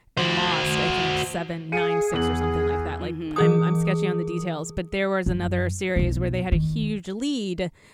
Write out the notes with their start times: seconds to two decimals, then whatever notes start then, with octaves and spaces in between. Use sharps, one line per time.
0.17 F#4 C5
1.72 G#4 F5 C#7 D#7
2.13 E2 F#7
3.36 E3 G#4 D#6
5.26 F#2
5.96 B1 F2
6.52 D#3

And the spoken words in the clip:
and lost, I think seven, nine, six, or something like that. Like Mhm. I'm, I'm sketchy on the details, but there was another series where they had a huge lead,